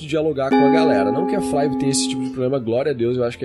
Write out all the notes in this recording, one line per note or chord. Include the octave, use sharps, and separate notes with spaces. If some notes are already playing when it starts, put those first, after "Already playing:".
C4 G#4 G#5